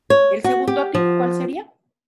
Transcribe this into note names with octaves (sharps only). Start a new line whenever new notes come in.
C#5
F#4
G4
F3